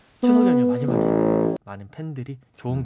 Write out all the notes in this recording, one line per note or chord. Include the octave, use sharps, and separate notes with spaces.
B3
A1